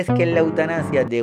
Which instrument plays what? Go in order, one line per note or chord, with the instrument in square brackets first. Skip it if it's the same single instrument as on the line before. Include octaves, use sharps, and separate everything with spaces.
[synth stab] B2 B3
[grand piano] G#2 F3 G#3
G#1 F#2 D3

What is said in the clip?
es que la eutanasia, de